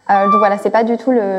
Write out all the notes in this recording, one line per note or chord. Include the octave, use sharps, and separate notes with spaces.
D6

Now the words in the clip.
donc voilà, c'est pas du tout